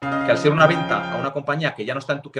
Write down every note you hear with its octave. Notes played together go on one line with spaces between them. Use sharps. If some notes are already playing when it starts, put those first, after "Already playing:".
C#3 F5
D#5
F5
F3
C#3 G5
G5
F3 F5
G5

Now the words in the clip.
Que al ser una venta a una compañía que ya no está en tu, que